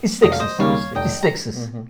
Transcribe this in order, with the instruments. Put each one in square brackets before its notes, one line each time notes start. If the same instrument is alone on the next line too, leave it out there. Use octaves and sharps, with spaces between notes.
[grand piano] F1 [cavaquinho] D#5
[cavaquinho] F5
C5 D#5
[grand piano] D#2 C#3 G3 A#3 [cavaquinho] C#5 F5
[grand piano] F1 [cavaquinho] D#5 G5
[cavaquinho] A#5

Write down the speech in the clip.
isteksiz. isteksiz. İsteksiz.